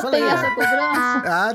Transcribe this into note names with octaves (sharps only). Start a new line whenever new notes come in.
F4
B5
F#5
C6
B3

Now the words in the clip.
falei, tem essa cobrança? Ah,